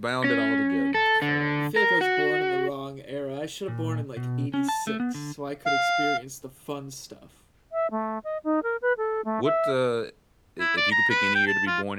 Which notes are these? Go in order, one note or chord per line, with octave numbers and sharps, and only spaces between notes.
C#4
A4
D3
A#4
F#4
A#2
B2
C#4
A5
A3
B3
D3
F5
E5
A3
D#5
D#4
A#4
B4
A4
A3
E5
E4
D5
A#5
B4
G5
A5
F4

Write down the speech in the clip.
bound it all together. I Um, feel like I was born in the wrong era. I should have born in like 86 so I could experience the fun stuff. what uh, if you could pick any year to be born